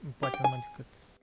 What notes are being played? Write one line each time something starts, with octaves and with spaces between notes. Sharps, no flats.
G4
G5
G#5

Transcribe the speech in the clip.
Poate numai decât...